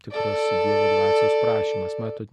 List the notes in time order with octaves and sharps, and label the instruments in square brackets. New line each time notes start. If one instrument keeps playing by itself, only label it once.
[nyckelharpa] A4 D5